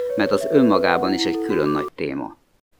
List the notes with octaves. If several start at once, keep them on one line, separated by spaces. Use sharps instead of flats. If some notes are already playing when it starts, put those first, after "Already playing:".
Already playing: B4
C#5
C#5
E5
B4
B4
F#5
E4
E4
A4
F#4
D6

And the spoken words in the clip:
mert az önmagában is egy külön nagy téma.